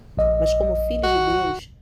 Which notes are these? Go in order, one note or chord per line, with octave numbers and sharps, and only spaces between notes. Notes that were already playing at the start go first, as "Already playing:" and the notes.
A#1 D#5
F#4